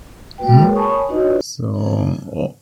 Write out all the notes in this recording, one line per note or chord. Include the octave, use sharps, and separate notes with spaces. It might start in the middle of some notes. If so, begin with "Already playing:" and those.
G#3 A#3 F#4 B4 G5
G#4 A#4 C#5
C#5 G#5 A5 B5 C#6 D#6
D#6
D4 D#4 F#4 B4 C#5 D#5
F4 D5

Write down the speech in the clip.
Mm. Så